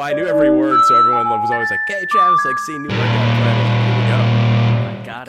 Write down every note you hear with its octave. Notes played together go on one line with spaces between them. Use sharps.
D5
D#4
E6
G#5
A6
D6
G#6
A#2 G3